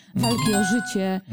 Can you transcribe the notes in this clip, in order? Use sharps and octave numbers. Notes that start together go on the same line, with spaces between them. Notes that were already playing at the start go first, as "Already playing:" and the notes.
A#5
C#6
C6
G#5
F#5